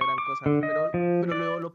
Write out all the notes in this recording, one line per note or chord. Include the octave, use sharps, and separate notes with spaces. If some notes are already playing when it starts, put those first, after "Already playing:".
C#6
D6
D3
D#5
F3
D5